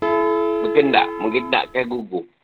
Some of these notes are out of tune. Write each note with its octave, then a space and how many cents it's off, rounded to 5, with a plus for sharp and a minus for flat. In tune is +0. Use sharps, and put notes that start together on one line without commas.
E4 +30 A4 -40